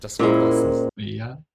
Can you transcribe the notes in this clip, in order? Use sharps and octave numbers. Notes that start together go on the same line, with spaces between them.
A#2 G#3 C#4 E4 A#4 C5